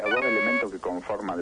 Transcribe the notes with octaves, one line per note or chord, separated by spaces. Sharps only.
D5
F#5
D#5
C#5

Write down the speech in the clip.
a dos elementos que conforman